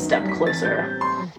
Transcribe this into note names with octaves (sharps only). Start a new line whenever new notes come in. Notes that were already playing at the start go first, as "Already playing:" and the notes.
Already playing: F#2 D#3 F#3 B3
B6
B6
A6
A2 E3 G3 C4 G6
C6